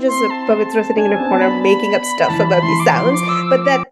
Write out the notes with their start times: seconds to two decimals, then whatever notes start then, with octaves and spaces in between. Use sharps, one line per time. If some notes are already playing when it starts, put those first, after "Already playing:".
Already playing: C4 E4
0.08 C6
0.30 A5
0.97 D4 G#5
1.09 C4
1.19 B3 D4 A5
1.41 B5
1.64 B5
2.29 E3 A5
2.46 B5
2.63 E3 C6
2.80 D6
2.95 F3 C6
3.13 D6
3.29 E6
3.46 E6
3.62 D6